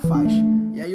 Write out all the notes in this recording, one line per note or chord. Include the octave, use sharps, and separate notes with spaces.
E3
D4
A3